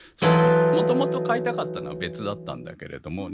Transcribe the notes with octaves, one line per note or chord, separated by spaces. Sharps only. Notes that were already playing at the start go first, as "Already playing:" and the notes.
E3 F#3 D#4 F4 A4 B4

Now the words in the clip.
そう、ももともと買いたかったのは別だったんだけれども、うん。